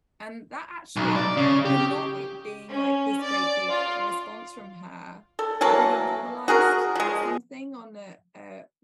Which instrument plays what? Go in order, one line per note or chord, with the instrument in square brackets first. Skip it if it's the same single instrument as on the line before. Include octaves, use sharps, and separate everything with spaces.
[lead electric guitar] B1
D5
C#3
G4
[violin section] C#4
D5
F4
[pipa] A4
E3 F#3 A#3 A5
F#4 G#4 A#4
F3 G#3